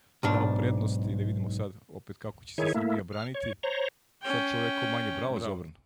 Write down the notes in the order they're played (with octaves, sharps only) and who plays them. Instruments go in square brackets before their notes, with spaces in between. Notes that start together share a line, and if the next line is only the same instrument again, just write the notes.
[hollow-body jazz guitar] B1 G#2 D4
[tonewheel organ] D#3 E4 G#4 C#5
A3 A#3 E4
F6
C#5
C5 C#5 A#5
[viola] C#4 G5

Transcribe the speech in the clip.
dao prednost i da vidimo sad opet kako će se Srbija braniti sa čovekom manje. Bravo, Bravo. Zobran.